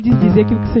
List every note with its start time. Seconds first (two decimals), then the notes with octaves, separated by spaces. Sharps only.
0.12 C3
0.21 F3
0.31 G#2